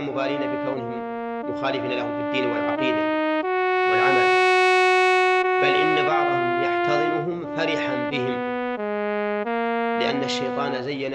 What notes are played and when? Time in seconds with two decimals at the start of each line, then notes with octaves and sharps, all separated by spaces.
0.10 D4
0.76 A#3
1.43 D4
2.77 D#4
3.44 F#4
5.44 F#4
6.11 F4
7.45 D4
8.11 B3
8.78 G#3
9.46 A#3
10.12 B3